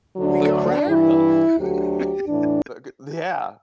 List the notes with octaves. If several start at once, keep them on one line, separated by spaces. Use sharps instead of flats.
D2 D3 F#3 D4
G2 E3 E4
D2 D3 F#3 G4
A2 E3 D4